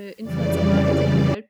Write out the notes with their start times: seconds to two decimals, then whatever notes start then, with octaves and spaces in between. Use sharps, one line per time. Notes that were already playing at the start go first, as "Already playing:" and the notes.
0.22 F2 C#3 E3 G3 D5